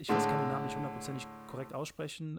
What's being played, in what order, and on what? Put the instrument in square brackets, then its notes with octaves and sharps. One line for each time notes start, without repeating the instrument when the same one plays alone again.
[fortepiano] A2 D3 G#3